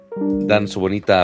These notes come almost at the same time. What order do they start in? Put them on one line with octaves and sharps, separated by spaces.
A#4 G3 D4